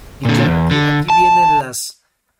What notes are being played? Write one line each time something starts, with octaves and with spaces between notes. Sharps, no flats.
A#2 D3
E2
D3
A5